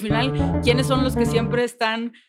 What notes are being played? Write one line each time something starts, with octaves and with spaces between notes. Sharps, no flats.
D3
E2 C#4
D4
D3
D2 C#4
A#3
D3
G3